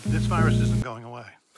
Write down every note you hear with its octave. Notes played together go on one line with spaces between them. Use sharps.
A#1 A#2 G#3
A#1 A#2 G#3